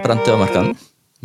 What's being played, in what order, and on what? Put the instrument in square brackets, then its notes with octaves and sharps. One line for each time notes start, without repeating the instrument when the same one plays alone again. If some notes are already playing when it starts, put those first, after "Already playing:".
Already playing: [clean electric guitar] G3
[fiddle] A#4
[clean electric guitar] F3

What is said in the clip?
brandið á markanum